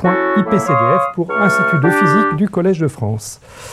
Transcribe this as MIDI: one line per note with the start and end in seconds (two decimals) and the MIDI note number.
0.05 0.40 61
0.05 0.40 64
0.05 0.40 66
0.05 0.40 69
0.46 0.64 45
0.46 0.64 54
0.46 0.64 58
0.46 0.64 64
0.67 1.04 73
0.67 1.04 77
0.67 1.04 84
0.67 1.04 85
0.67 1.04 87
1.29 1.75 37
1.29 1.75 57
1.29 1.75 85
1.29 1.75 89
1.83 2.30 62
1.83 2.30 67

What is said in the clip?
.ipcdf pour Institut de physique du Collège de France.